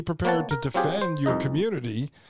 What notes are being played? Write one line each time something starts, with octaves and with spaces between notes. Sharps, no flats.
A#3 B3 C#5 F#5 A5
A#4
F#3 C4 F4 G4 G#4
C5
C2 F2 D#4 D#5